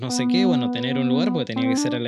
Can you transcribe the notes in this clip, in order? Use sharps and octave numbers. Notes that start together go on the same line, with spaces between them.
B3
C4
D4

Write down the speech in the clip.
no sé qué, bueno, tener un lugar porque tenía que ser al